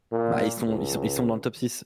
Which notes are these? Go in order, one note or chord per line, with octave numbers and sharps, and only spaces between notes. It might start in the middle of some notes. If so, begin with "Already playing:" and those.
A#2
C#2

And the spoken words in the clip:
Bah, ils sont, ils sont, ils sont dans le top 6.